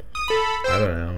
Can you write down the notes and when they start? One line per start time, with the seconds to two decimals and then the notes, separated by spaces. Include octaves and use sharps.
0.15 D#6
0.28 A4 B5
0.64 C5 G5 E6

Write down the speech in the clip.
I don't know.